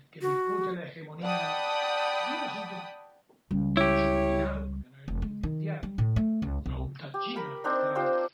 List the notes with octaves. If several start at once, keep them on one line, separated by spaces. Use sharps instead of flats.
F#4
D5 F#5 G5 A5 B5 D#6
C#2 G3
E4 G4 C#5
F1
G#3
D#3
G3
A2
A3
C#2
C2
G4
A#4 B5
C4 D4 D#4
F4 G4 C5 G5